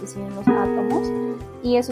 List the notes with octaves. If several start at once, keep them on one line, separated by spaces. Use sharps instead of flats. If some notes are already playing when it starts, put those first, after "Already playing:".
B3 G#4 A#4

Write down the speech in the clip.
decir, en los átomos y eso